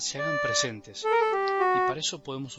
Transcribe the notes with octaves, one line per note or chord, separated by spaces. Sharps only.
D5
A4
A#4
A4
G4
F#4